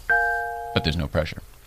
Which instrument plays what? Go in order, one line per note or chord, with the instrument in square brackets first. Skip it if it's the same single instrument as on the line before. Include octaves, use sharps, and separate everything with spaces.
[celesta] A#4 F5 G#5 [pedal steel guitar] G6